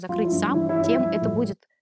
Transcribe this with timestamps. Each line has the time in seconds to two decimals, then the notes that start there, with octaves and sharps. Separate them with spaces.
0.09 F3 F4
0.25 E4
0.31 G2
0.54 E3 E4
0.69 E4
0.77 G2
0.84 E4
0.99 F3
1.22 A2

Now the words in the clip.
закрыть сам, тем это будет